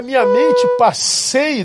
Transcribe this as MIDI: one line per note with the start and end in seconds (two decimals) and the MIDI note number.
0.20 0.78 71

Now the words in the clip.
minha mente passeie